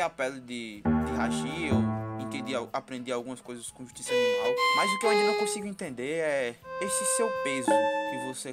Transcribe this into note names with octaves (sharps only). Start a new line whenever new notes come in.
D#2
A2
B4
C6
G#4
C5
D#4 C#5 A5